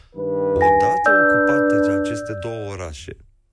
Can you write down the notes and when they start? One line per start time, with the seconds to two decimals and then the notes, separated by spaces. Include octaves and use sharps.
0.16 G2 D#3 B4
0.61 G#5 A#6
1.06 D4 B4 D5 E6 G6